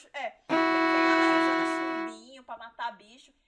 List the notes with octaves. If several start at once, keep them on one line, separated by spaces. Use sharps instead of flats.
E4 F#4